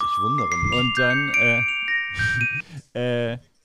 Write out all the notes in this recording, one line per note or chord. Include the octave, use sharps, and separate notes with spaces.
D6
C7
C7
F7
G6
C#7
D7
F7
A#6
G6
D#7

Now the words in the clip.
Ich wundere mich. Und dann, äh, äh,